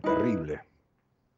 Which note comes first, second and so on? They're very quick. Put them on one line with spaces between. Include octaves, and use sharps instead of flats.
D#4 B4 E4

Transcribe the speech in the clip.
terrible.